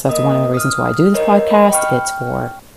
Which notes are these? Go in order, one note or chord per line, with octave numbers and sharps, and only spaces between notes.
A#3 A#4 D#5 D#6
D#6 F6
A#4 B4 C#5 D#5
D#5 B5
G5 C#6 F6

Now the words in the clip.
That's one of the reasons why I do this podcast. It's for